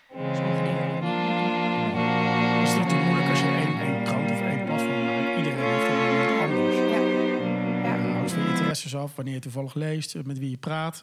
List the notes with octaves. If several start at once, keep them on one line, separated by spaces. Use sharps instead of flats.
C#3 E3 G#3 C4
F3 A#3 D4 F4
A#2 F3 A#3 D4 F#4
C#3 F3 A#3 C#4 F#4
A#2 G3 A#3
A#3 C#4 F4
A3 C#4 F4 A4 C#5
F#3 B3 D#4 G4 C5
B2 F#3 A#3 D4
F3 G#3 B3 E4